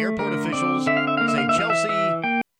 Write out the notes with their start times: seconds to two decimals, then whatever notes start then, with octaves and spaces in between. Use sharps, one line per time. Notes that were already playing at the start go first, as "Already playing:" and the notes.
Already playing: A3
0.19 D3 A#4
0.53 C4 D5
0.86 D3 E5
0.97 F5
1.07 E5
1.17 A#3 F5
1.28 E5
1.38 F5
1.49 E5
1.56 E3 F5
1.70 E5
1.89 E3 E5
2.24 A#3 G5